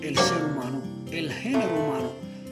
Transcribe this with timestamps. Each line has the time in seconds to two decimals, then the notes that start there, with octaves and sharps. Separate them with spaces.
0.17 F#2 A#3 D4 C5 C#6
1.54 A#2 A3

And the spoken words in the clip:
el ser humano, el género humano